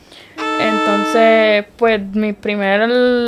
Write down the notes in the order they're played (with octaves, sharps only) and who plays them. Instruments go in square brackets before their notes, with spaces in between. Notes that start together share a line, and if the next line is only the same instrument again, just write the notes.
[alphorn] D#4 [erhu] A4